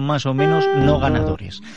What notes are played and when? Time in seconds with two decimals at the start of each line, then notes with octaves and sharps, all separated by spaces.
0.38 G4
0.81 E1
1.06 D#3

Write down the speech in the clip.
más o menos no ganadores.